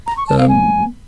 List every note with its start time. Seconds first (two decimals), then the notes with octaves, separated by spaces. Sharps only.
0.07 A#5
0.17 C#6
0.28 A5
0.38 F5
0.49 G#5